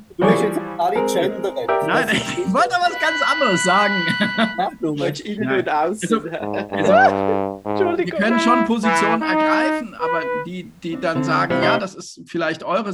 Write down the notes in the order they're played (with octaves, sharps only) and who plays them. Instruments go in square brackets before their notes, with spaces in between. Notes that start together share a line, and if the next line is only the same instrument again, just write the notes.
[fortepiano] E3 F3 G3 G#4 C#5 D5
G#3 C4 A#4
G4 A#4 D5 E5 G5
[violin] B5 F#6
[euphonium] G#2
G2
G#2
[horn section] E4
E3
D#4
B4
[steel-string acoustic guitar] C4 D4
D3 C4
[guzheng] C3 [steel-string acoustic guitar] G3 C4 F4
[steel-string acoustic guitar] A3 D5 E5 [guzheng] D#4 C6